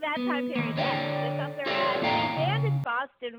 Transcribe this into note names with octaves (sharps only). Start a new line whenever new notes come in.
B3
D#3 A#3
D3 C#5 D5 G5
F4 G4 A4 C#5 D5 E5
E2 A2 A#3 F5 G5 A#5
C#3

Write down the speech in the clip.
that time period, they had stick up their ass. I mean, banned in Boston